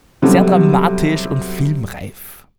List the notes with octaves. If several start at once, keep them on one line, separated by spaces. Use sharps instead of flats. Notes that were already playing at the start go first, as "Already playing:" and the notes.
C3 F#3 G3 B3 A4